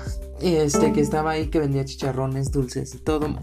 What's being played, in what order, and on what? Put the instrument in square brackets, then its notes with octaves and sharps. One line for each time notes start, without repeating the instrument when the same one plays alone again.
[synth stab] G3 A3 A4